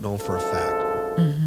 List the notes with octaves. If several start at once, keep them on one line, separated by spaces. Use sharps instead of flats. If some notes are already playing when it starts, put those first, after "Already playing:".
G#1 F#2 F3 G#3 A4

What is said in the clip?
know for a fact.